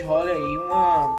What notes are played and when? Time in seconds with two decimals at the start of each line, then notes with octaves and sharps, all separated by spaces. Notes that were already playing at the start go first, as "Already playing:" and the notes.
Already playing: E4 C5
0.15 D6
0.43 D6
0.71 A5
0.99 A4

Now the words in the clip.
role aí uma,